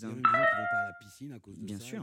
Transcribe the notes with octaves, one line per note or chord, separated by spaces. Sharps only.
E6
E5
D#5
F5